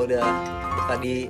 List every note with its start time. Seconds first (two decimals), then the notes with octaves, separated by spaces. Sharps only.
0.21 F3 C4 F4 C6 D#6
0.64 D#6
0.71 C#6
0.78 C6 D#6